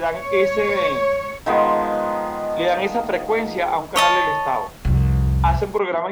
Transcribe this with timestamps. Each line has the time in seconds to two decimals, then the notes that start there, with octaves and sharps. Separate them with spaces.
0.15 C#5
1.46 D#3 F3 G#3 B3
3.96 C#5 D#5 A5
4.85 C2 F2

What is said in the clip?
dan ese, le dan esa frecuencia a un canal del Estado. Hacen programas